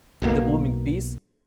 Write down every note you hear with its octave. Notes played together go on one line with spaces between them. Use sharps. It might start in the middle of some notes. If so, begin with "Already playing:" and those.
B1 B2 D3 A#3